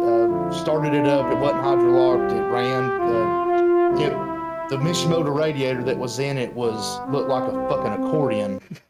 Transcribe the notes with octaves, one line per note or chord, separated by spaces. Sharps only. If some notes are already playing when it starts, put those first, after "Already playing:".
Already playing: F4
F2 D3 F3 E4
D4
C2 B2 G3 E4
F4
C2 C3 G3 G4
F2 C3 F3 F4
F4
D2 C3 G3 E4
F2 C3 F3 C4
A3
C2 C3 E3 G3
G2 D3 G3 B3
C4
C2 C3 G3 C4
C4